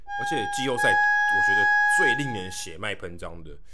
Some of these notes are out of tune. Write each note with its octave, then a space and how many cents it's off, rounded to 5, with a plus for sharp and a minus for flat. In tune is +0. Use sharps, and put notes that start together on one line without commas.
G#5 -40
G#5 +5